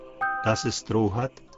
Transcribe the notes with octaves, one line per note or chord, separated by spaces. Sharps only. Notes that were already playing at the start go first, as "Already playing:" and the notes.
G5 D#6 E6 G6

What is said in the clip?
Dá se strouhat